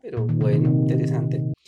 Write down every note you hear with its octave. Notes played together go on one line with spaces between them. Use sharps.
A#2
D#3
C3
D#3
C3